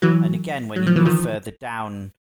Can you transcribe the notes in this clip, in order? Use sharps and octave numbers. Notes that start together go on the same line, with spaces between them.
E3 F#3
F#3
F3
E3
D#3 F3